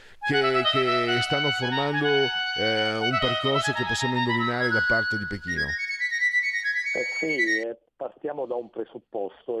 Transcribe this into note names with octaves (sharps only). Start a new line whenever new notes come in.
G#5
F#5
E5
E5
D#5
E5
E5
F#5
F#5
G#5
A#5
G#5
F#5
F#5
E5
D#5
D#5
E5
G#5
A#5
G#5
A#5
A#5
B5
E6
G#6
F#6
A#6
G#6
A#6
C#7
C#7
B6
A#6
B6
B6
C#7
A#6
G#6
B6
C#7
C#7
B6
A#6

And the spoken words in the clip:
che, che stanno formando eh, un percorso che possiamo indovinare da parte di Pechino? Eh sì, eh, partiamo da un presupposto.